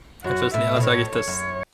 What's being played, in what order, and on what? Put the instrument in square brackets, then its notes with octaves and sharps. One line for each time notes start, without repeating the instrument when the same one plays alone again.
[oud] F#2 [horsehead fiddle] F#4
[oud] A2 [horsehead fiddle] E5
[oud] B2
[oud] A2 [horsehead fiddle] C#5
[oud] F#2 [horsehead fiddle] C#5
[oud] F#2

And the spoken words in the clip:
Also als Lehrer sage ich, dass